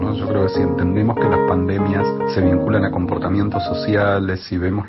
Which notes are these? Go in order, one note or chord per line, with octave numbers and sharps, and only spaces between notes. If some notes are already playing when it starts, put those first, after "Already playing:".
Already playing: F2 C#3 A#3
C#5
A#4
F2 C#3 A#3 G#4
C#3 G#3 A#4
G#4
A#4
C#3 G#3 G#4
A#4
A#4
F2 D#3 A#3 C#5
F2 D#3 A#3
F5
C#3 A#3 D#5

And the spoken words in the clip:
¿no? Yo creo que si entendemos que las pandemias se vinculan a comportamientos sociales, si vemos